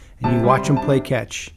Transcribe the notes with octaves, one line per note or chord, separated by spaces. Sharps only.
C3 A5
G3
C6
C3
A5
D4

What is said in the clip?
and you watch them play catch.